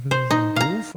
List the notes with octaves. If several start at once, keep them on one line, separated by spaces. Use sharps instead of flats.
C5
D#4
F5 A#5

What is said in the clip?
finden sie es dann doof,